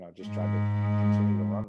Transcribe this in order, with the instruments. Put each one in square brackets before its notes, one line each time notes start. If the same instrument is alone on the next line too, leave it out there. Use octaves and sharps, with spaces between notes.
[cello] G#2 G#3